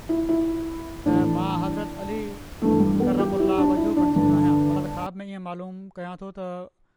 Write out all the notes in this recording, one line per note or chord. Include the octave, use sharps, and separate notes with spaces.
E4
E4
A2 E3 D4
G2 E3 A3
G3
B3
G4
E4
D4
E4
D4
G2 D3